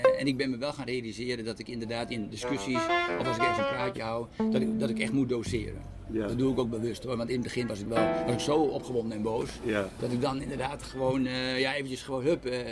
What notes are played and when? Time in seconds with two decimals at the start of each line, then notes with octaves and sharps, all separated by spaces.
0.05 C5
2.41 B2
2.54 G2
2.74 E4
2.88 F4
3.08 F2
3.24 E4
3.39 F4
3.57 C#4
3.79 G3
4.40 A3
5.46 F#1
7.96 D#3 F3 A3 B3 E4